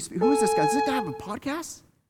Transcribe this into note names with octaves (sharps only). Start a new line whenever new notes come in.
A4 G#5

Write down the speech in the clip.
Spe- Who is this guy? Does this guy have a podcast?